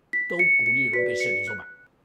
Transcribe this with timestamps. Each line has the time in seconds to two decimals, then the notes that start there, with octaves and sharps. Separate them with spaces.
0.13 B6
0.39 C#7
0.66 C#7
0.93 F#4 B4 D5 B6
1.20 C#7
1.47 F#6